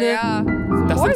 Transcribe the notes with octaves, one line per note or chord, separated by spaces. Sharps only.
G#2 B2 D#3
D1 G1 D#4 F6 B6
F2 C3 E4 G4 D6 D#6
C2 A#5